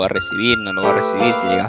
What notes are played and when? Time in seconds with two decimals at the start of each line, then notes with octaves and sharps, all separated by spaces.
0.15 F6
0.83 A3 G4 B4
1.19 A3 A#3 D5 F5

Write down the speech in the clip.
va a recibir, no lo va a recibir, si llega